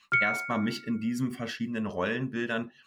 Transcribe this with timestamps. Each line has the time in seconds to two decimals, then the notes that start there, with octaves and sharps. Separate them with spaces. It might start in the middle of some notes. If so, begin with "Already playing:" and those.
0.12 F6 C#7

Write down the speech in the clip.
erstmal mich in diesen verschiedenen Rollenbildern